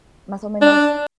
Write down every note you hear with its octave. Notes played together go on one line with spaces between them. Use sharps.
D4